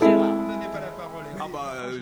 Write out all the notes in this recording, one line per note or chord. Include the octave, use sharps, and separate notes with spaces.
G#3 C4 E4 A4